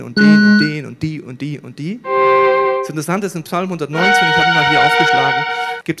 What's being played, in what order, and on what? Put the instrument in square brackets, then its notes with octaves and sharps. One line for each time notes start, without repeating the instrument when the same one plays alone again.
[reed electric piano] G#3 [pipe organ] F#6
[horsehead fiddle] G4 C5
[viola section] A#4 F#5